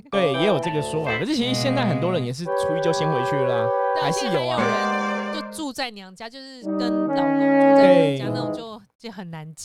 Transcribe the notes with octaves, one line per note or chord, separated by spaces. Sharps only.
C#3 D6
E3 G5
A2 A5
D2
D2 E4 A4 C5
B2 G#3 A#3
G4 B4 C#5 G5
G#3 A#3 B3 G4 A#4 C5 D5
G3 D#4
D#3 C#4
G#2 D#3 E3 G#3